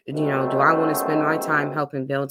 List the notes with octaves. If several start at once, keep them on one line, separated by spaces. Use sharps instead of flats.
C#2 F#2 B2 A3 C4 D#4